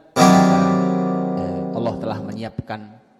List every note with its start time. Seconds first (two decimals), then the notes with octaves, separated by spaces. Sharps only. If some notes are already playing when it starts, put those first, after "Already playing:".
0.16 C3 D#3 E3 F#3 D4 G4